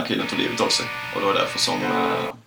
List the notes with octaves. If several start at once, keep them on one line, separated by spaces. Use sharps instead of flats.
B3 D4 D#4
A4 B4 C5 F#5